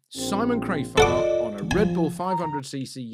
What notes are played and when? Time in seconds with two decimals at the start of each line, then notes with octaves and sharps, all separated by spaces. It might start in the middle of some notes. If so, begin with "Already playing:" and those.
0.16 A#1 C4
0.98 F4 A4 D5 D#5 F#5 D6
1.71 F3 G#5
2.25 A#5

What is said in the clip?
Simon Crafar on a Red Bull 500cc